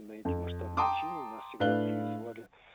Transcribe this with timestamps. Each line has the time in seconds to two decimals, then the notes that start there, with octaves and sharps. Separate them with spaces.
0.25 F2
0.77 G5 A5 A#5 C6 D6 D#6
1.60 A2 D4 B4 F5 F#6 G7